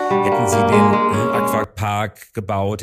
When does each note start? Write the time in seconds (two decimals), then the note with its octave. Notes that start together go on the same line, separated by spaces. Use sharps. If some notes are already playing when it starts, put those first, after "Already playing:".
Already playing: D4 F#4
0.11 G3
0.32 A#3
0.52 A#3
0.72 G#3
0.93 G#3
1.13 C#4
1.34 G#3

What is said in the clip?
Hätten Sie den Aquapark gebaut?